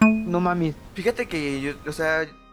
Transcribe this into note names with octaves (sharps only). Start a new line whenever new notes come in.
A3 D#7